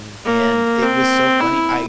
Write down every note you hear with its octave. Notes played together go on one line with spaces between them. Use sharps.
A#3
C4
E4